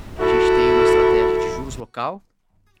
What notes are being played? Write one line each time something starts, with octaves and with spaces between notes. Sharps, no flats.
E4 F#4 A4